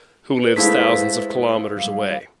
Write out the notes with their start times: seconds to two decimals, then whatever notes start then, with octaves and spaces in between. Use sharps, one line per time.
0.35 B4
0.56 G#3 A3 E4 B4 C5 F5 B6
1.77 G3 F5